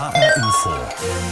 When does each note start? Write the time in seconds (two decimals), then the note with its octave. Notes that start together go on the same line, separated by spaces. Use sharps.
0.15 F5
0.22 D#5
0.29 G6
0.36 F#6
0.43 C#6